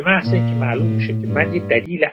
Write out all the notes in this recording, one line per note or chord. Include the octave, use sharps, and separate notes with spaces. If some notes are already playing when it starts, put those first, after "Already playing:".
A#2
A2
G2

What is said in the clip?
محض اینکه معلوم میشه که من یه دلیل